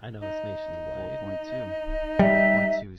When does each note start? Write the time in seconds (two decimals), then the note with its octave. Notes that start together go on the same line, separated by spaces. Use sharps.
0.22 D#4
2.19 G3 E5